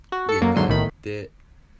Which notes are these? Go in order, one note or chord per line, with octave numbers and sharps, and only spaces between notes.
F#4
A4 C#7
F#2 F#3 A#3
G#2 D3 F#3 C6
B1 A2 D#3 B5